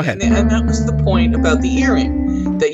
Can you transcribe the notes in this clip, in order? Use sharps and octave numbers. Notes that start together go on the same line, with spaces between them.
D2 A#3
A3
A#3
D2
D3 A3
D2
D2 A#3
D2 C4
B3
D2 C4
C#4
D2 C4
C2 D4
F#3
D4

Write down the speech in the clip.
ahead. And, the, and that was the point about the earring that